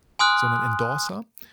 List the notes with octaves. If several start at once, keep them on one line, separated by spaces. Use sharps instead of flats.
G#5 C6 D#6 F6 F#6